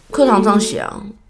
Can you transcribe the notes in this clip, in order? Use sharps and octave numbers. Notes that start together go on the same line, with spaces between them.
A4
F#4
A#3
A3
A4